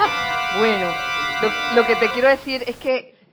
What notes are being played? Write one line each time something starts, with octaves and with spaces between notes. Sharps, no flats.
C5 F5 F#5 B5 D6